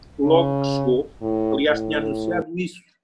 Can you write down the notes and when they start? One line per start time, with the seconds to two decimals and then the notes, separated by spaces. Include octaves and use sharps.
0.24 C#3
1.21 A2
1.70 A2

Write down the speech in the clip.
logo que chegou, aliás, tinha anunciado isso